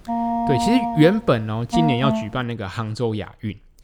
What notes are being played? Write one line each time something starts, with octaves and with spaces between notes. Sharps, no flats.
A#3
A#3
A3